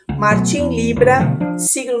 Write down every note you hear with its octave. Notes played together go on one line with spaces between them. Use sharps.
C#2
B2 F#3 A3
E2
G1 C#2
B2 D3 F3 A3
F3 D4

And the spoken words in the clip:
Marte em Libra, signo